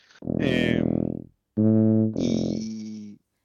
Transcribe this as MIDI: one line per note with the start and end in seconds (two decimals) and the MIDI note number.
0.24 1.21 28
1.57 2.07 45
2.14 2.55 29